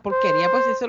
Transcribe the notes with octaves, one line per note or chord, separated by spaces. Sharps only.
C5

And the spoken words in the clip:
porquerías, pues si eso es